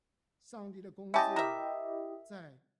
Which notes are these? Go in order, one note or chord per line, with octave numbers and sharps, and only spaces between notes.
C#4 E4 G4 D#5 A5
A#4 E5